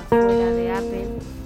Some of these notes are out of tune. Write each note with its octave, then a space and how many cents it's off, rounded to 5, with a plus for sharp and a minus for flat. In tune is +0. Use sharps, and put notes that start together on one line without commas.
A#3 +0 A#4 +0